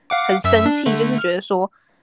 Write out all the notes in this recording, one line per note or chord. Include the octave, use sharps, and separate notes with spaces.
F5 F#5 D6
F#2 E5 E6
D4
D3 A3
F6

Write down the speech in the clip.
很生气，就是觉得说，